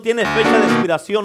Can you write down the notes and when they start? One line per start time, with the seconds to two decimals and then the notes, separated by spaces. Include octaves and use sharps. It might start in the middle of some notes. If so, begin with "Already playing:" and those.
0.21 D2 A#6
0.44 A#3 B3 D4 F#4 A4
0.67 B2 D#3 A#3